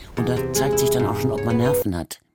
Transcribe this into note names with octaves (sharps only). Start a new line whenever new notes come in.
E2
C3
G#3
E4
G#2
C#5
B3
D#4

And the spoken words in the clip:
Und da zeigt sich dann auch schon, ob man Nerven hat.